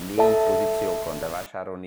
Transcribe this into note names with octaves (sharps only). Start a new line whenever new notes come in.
A4 D5 E5 A5